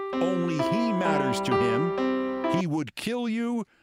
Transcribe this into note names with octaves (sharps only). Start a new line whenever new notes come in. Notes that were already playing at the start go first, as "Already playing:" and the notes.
Already playing: G4
C4
E4
G3
G4
C4
E4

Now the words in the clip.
Only he matters to him. He would kill you